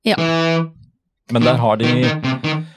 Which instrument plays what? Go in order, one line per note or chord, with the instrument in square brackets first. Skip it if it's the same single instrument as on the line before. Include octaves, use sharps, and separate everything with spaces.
[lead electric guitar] E3
D#3
D#3
D#3
C3
D#3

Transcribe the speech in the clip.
Ja. Men der har de